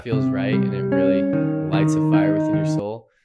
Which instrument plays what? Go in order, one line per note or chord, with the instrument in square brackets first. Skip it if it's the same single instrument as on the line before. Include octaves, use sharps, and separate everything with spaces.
[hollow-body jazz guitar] C3
G3
C#4
D#3
D#3
D#4
D#3